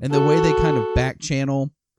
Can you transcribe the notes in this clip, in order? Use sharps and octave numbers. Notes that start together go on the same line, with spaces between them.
F#4 A4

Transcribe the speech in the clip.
And the way they kind of back channel